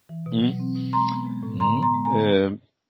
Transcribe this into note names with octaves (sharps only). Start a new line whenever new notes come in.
E3
B2
F#3
C4
B2
G#3 A#5 C6
B3
G#3
A2
D3 A#5 C6
B3
A#5 C6
G#3
G#5 A#5
D3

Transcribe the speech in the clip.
Mm. Mm. Eh,